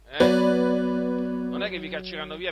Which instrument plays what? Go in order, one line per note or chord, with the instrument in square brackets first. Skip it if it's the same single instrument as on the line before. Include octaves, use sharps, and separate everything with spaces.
[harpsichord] F#3 [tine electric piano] B3 [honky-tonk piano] B4 D5